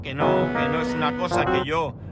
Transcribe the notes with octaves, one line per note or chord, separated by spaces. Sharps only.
C#3 E3 F#3 B3
A#3 D#5
A#5
A#2 F3
F#3 C4 F#4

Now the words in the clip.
que no, que no es una cosa que yo